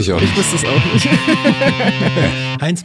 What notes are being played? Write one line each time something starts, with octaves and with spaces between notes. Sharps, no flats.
D2 A2
A#2 E3
C3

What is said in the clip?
Ich es auch nicht. Ich wusste es auch nicht. Heinz